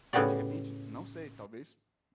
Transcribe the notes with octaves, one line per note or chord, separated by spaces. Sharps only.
A2 C#3 B3 F#4 G4 D5